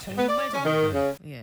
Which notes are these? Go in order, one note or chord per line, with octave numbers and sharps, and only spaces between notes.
B3
D5
C#4
D#3
C#3